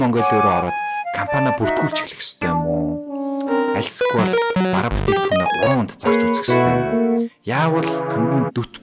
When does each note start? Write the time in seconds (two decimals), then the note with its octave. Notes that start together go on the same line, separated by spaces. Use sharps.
0.18 C#5 F#5 G#5 D6
0.65 G#5
1.03 F5
1.27 D5 A5
1.63 D#4 F#4 E5
1.91 D#4 D#5 E5
2.42 D4
3.08 C#4
3.48 C4 A#4
4.01 B4
4.19 F#3
4.33 A#4
4.56 F#3
4.91 G1
5.08 G4
5.32 D#5
5.46 G#5
5.63 C#5
6.05 A#3 G#4 B4 C#5
6.48 B2 A3 E4 F#4
6.91 A#3
7.52 C#3 E3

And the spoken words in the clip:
Монгол руу ороод компани бүртгүүлж эхлэх ёстой юм уу? Альсгүй бол бараа бүтээгдэхүүнээ 3 онд зарж үзэх ёстой юм уу? Яавал хамгийн дүт